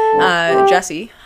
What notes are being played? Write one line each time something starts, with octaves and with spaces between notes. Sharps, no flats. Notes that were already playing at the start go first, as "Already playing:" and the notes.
Already playing: A4
G2 D3 C4
C2 C3 A3 C4 G4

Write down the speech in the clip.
uh, Jesse.